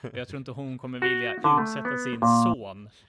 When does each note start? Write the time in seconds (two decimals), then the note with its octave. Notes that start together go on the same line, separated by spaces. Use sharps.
1.02 F#4
1.44 D3
1.58 A3
1.85 B3
2.22 A#2